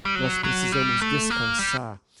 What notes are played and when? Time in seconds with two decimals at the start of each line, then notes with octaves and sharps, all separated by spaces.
0.05 G3
0.15 F#3
0.44 F#3
0.72 G3
1.02 A3
1.30 A#3
1.59 G3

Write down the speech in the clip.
Nós precisamos descansar